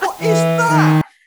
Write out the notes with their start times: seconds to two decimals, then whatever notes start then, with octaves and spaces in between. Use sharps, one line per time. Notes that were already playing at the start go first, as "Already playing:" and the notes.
0.22 E3
0.71 D#3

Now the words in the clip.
What is that?